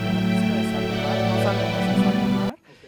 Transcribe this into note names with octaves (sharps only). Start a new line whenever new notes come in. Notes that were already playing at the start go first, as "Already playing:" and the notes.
Already playing: A2 F#3 A3 E5 G5
D5 F#5
B4 D5
B2 G3 B3